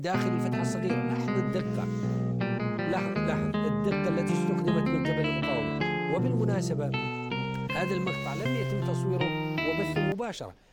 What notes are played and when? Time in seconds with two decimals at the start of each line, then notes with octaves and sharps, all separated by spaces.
0.14 B2 G#3
0.52 C2 A3
0.90 B2 A#3
1.27 C2 G#3
1.65 B1
2.03 B1
2.41 A#2 G3
2.60 G#3
2.79 F3 G3
2.97 G3
3.16 D#2 G#3
3.54 D#2 G#3
3.91 D3 G3
4.29 F3
4.67 D2 G#3
4.86 C4
5.05 D2 D#4
5.24 E4
5.42 D3 E4
5.80 F3 G#4
6.18 B2
6.56 C2
6.94 B2 A4
7.31 C2 A#4
7.69 C#2 C5
8.07 C#2 C#5
8.45 C3 C5
8.82 F3
9.21 D#3 A#4
9.58 D#2 E4
9.96 D#3 F4